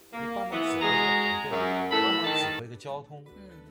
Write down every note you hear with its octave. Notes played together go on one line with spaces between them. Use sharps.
A#3
E3 B3
G#3 F#4 G#4 A#5
F#2
A2 E3 A4 B5
D#3 A5